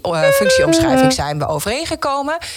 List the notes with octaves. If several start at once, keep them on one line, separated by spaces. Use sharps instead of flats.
C#5
C5
E4
C4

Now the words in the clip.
eh, functieomschrijving zijn we overeengekomen.